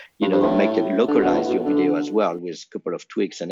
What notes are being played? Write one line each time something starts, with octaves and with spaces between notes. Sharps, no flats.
G2
G2
A2
D3
B2
A2
B2
D3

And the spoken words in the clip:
you know, make it localize your video as well with a couple of tweaks and